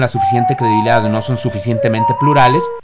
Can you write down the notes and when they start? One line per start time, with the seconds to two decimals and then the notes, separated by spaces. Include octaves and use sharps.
0.16 G5
0.34 F#5
0.60 A#5
0.85 E5
1.03 D5
1.24 D5
1.75 C#5
1.97 A#5
2.17 B5
2.52 A#4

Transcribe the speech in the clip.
la suficiente credibilidad, no son suficientemente plurales,